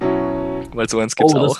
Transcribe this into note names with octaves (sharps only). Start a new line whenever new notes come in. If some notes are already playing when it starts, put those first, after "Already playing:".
B2 F#3 C#4 E4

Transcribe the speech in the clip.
Weil so eins gibt es Oh, das auch.